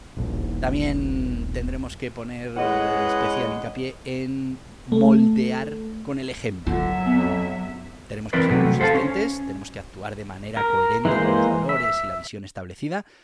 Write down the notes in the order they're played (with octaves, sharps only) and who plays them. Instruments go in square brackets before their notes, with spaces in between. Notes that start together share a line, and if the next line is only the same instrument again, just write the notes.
[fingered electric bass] D#1 A#1
[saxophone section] E3 G#3 C#4 B4 D#5 F#5
[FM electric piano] A3
[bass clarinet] D3 [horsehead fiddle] F#3 E5 [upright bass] F4
[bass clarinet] F2 [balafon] B3
[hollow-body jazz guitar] E3 C4 A#4 B4 D5 C6
C2 C3 F#3 A3 B3
A4 C5 F5 F#5 A5
C#4
[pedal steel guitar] A#4
E3 G#3 A#3 C5
E5